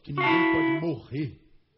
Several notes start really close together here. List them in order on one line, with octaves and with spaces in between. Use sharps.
F#4 F5 A5 E4